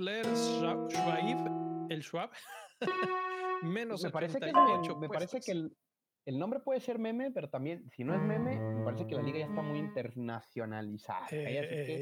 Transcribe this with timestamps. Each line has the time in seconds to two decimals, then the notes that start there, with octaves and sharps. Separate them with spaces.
0.23 E3 A#3
0.94 E3 F3 F#4
2.87 F#4
4.54 D#5 F5 C6
8.07 D#3 G#3
8.46 A2
9.14 D3
9.47 G#3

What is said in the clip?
leer. Schwaib, el Schwab, menos me parece que Me parece que el, el nombre puede ser meme, pero también, si no es meme, me parece que la liga ya está muy internacionalizada.